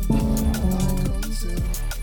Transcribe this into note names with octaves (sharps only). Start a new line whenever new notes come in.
C#3 A3
C#2
C#2
C#2 F#3
C#3